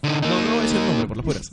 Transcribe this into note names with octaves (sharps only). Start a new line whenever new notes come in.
D3 D#4
A#3 D#4